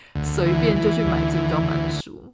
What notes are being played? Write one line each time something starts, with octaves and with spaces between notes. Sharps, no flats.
D2
E3
E3
D2
E3
D2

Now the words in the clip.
随便就去买精装版的书？